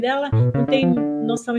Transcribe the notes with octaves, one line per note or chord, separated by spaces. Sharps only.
A2
B2
C#3
D3
F3
D3